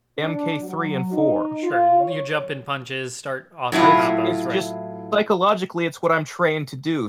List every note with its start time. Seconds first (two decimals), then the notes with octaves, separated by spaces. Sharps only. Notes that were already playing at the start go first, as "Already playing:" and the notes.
0.18 D4
0.60 F#3
1.12 D#4
1.63 F4
2.00 C#5
3.72 A2 F#3 E4 F4